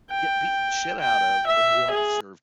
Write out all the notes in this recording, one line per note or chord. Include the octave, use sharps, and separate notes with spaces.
G5
G5
E5
G#4